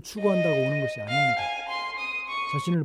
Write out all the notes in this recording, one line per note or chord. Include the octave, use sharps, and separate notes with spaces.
D#5
F5
G#5
C6
D#6
C#6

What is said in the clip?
추구한다고 오는 것이 아닙니다. 자신을